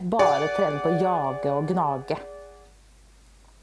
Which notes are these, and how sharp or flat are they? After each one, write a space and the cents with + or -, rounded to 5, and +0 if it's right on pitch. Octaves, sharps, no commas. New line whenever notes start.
G#4 -25 D5 -25 F#5 +0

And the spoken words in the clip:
Bara träna på att jaga och gnage.